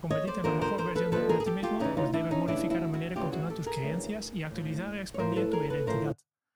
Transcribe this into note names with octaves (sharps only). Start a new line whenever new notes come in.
C#5 D#5
C5 D5
D#2 D3 F3 A#4 C5
A#4 C5
A#4 C5
A4 B4
D#2 D3 F3 A4 B4
G#4 A#4
G#4
G4 A4
F4 G4
D2 C#3 E3 C#4 D#4
D#4 F4
D4 E4
C#4 D#4
D2 C#3 E3 D4 E4
E4 F#4
E4 F#4
D2 C#3 E3 F4 G4
F#4 G#4
G4 A4
G#4 A#4
D2 C#3 E3
A2 F3
C#5
A2 F3 A#4 C5
A4 B4
G#4 A#4
A4 B4
A2 F3 A#4 C5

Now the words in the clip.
convertirte en la mejor versión de, ti mismo, pues debes modificar a manera de continuar tus creencias y actualizar y expandir tu identidad.